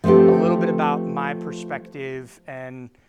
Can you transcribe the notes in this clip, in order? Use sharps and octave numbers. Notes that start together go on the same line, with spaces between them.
F3 A3 B3 C4 G4